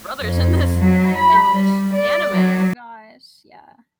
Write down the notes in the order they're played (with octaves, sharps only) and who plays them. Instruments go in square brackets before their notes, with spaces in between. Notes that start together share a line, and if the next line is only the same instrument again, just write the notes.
[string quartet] F2
F#3
B5
G3
D5
F#3